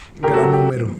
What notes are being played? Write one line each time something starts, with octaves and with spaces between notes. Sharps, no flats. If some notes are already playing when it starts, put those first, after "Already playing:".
A3 G4 A#4
F#4 A4
F#3
G4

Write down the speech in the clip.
Gran número.